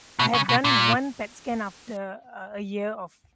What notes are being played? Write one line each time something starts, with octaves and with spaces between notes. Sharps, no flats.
B2
C#3
B2
A#2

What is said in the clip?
I have done one PET scan after uh, a year of